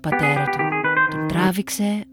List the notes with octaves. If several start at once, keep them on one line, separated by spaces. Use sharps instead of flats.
B3 G4
G#4
B3 G4
G4
D#3 G4
G#4
D#3 B4
C5
D#3
G3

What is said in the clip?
πατέρα του. Τον τράβηξε